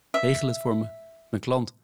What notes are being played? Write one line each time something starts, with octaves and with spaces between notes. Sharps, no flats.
E5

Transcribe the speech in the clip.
regel het voor me. Ben klant.